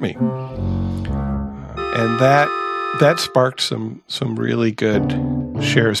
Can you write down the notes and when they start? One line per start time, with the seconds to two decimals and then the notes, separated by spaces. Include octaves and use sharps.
0.16 C3
0.53 F#1
1.06 C#2
1.76 F4 G4 A4 D#6
4.93 D#2 C#3 B3 C4 D4
5.55 A2 C#3 A3 D4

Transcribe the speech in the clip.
me? Uh, and that that sparked some some really good shares